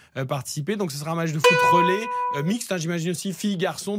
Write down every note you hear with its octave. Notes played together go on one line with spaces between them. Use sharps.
B4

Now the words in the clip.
euh, participer. Donc ce sera un match de foot relais euh, mixte, hein, j'imagine aussi filles, garçons,